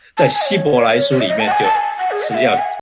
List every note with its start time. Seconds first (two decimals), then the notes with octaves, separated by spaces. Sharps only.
0.17 A5
0.22 G#5
0.34 G#5
0.41 D#5
0.46 C#5
0.93 C#5
1.11 C#5
1.21 E5
1.28 D#5
1.40 A5
1.47 F#5
1.52 G#5
1.64 A5
1.76 G#5
1.99 F#5
2.11 G#4
2.22 D#5
2.30 F#5
2.35 E5
2.47 F#5
2.58 G#5